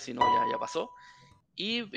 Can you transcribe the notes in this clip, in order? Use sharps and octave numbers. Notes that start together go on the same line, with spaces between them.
B5